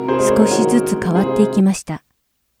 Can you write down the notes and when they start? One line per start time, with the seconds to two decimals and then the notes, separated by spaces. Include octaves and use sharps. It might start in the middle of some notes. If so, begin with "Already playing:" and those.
Already playing: C3 G#3 F#4 A#4
0.08 G#4 C5
0.19 G#3
0.30 A#4 C#5
0.51 D#3 F#4 A#4
0.83 G#3
1.15 C3 G#4 C5